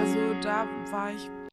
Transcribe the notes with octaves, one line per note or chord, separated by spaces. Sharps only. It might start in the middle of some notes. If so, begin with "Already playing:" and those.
Already playing: F#3 C#4 G#4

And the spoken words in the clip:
Also da war ich